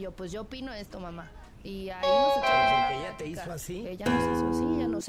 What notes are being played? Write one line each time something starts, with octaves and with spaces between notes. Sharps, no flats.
C#5 G#5
C5 E5 G5
E2